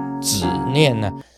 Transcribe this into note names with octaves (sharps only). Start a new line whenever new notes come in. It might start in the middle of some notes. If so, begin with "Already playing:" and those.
Already playing: C#3 F#3 A#3
C#3 F#3 A#3